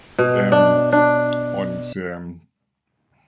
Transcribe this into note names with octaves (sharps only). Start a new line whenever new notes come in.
B2
D4
D4